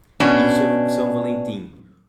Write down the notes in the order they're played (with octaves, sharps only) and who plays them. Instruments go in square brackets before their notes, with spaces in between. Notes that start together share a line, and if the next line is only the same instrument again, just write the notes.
[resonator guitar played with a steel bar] B2 C#4 D4